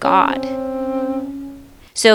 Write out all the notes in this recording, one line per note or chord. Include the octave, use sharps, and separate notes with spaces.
C#4
C4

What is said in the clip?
God. So